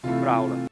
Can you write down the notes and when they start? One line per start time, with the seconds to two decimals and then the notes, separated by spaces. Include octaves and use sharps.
0.03 C3 E3 A3 F4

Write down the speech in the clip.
pra aula.